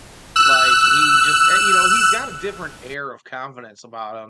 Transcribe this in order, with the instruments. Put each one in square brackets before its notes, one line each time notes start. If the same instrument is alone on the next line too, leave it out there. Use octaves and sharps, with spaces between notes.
[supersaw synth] E6 F#6